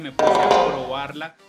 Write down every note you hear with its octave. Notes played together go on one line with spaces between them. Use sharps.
D#3
G3
F#3
G#3
F3